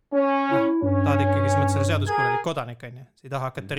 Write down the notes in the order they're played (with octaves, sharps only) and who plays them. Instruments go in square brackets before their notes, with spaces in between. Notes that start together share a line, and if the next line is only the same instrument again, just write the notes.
[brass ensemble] C#4
[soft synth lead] E4
[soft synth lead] G2 [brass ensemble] C#4
[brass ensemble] G#4 A#4 [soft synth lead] G#6